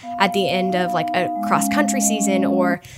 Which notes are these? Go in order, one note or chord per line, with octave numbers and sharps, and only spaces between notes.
B3 F5
B3
B3 F5
B3
D#4 F5
B3
D#4
D#4
G#3
C#4
G#3
G#3
G#3 D#5
C#4
C#4
C#4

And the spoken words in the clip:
at the end of like a cross country season or